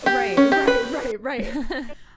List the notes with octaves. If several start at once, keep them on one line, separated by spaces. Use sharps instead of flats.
G4
C#4
G4
B4